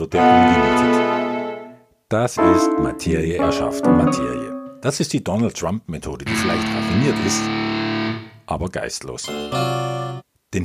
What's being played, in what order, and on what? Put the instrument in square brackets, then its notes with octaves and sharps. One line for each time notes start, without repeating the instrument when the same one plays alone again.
[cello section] B2 A4 [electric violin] B3 F4 [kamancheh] D#5 F#5
[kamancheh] G#3 E5
[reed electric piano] C#4 D#4 E4 A4 F5 C6
F2
C#4 G#4 D5 E5
D3 D#3 F#3 B3 C#4 D4
C4 C#5 D#6
[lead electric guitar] D2 A2
[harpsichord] D2 C6
[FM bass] C3 [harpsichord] F#3 F4 [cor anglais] D5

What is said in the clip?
wird er umgenietet. Das ist Materie erschafft Materie. Das ist die Donald Trump Methode, die vielleicht raffiniert ist, aber geistlos. Denn